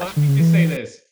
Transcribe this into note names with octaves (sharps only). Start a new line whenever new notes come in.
D3
C#3
E3